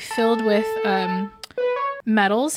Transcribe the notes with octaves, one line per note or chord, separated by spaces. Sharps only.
A4
B4
C#5